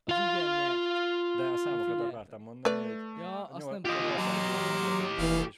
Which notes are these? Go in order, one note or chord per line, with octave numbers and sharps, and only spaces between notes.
F4 F5
A3 B4 D5
F4 G4 D#5
F#3 A#5 C6 D6
F1 E3 G3 F5